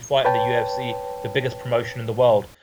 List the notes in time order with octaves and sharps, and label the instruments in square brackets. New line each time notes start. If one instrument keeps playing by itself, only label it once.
[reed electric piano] B4 C#5 G5 A5